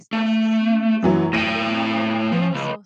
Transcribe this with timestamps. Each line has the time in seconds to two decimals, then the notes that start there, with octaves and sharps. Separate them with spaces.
0.13 A3
1.03 F#2 E3 F#3
1.33 A2 G5 A#6 D#7
2.32 F3
2.54 C#2